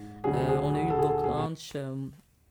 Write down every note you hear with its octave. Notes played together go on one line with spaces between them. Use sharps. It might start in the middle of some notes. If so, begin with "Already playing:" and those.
Already playing: G#2
D2 D3 F#3 G#4
G#4
F#4
A4
G#4
B2 F#3 G#4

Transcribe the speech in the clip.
Euh, on a eu le book launch euh,